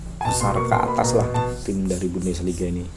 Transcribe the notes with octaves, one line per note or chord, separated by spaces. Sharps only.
G#5
B2 A5
B2 C6
A#3 C#6
B2 C6
A#3 B5
B2 A#5
B2
B2 A5